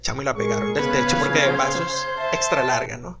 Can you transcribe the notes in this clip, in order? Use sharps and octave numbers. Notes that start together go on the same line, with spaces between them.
G#3 G#4 A#4 C#6
C#3 B3 B4 F5 G#6
C5
E5 A5